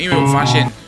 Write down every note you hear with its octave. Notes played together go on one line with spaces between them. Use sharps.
C#3
B2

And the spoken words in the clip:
因为我发现